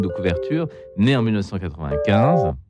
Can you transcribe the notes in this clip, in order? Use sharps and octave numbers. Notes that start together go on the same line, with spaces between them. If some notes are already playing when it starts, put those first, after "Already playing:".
Already playing: A4
C5
C5
G4
A4
A4 D5
D5 G5
C5 F5
G4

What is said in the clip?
de couverture, né en 1995.